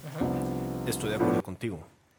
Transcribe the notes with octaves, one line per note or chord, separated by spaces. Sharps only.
C2 C3 F3 B3 D4
A2 F3 B3 D4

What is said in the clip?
Uh -huh. Estoy de acuerdo contigo.